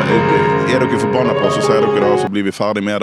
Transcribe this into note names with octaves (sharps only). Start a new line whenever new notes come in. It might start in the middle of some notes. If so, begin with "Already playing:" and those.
Already playing: G#1 F#2 C#3 F3 G#3 C5
A#4
A#4
C#5
C#5
D#5
G#4
G#4
F#4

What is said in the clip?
Er dere forbanna på oss, så sier dere det, og så blir vi ferdig med